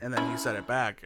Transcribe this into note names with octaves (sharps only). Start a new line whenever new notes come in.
C#4 E4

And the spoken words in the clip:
And then he said it back.